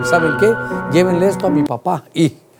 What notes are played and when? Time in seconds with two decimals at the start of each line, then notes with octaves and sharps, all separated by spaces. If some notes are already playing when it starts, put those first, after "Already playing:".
Already playing: B2 F6
0.19 F#6
0.32 B2
0.71 F#3
1.09 F#3
1.47 D3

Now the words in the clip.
¿Saben qué? Llévenle esto a mi papá y